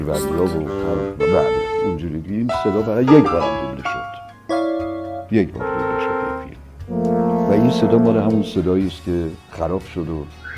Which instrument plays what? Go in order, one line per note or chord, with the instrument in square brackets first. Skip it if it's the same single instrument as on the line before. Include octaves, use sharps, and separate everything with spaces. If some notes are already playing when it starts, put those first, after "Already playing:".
[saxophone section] G3
G2
A4
[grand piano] E5 F#5 B5
G#4 A#4 A5 D6
G4 F5 D6 E6
E4 C#5 G#5 B5
F5 C#6 F6
[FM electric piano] E4 C#5 D5 F5
[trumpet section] C4 A#4 [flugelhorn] A4
[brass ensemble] F3 A3 A#3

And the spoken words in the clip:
بندی و هر و بله اونجوری این صدا فقط یک بارم دوبله شد. یک بار دوبله شد این فیلم. و این صدا مال همون صدایی است که خراب شد و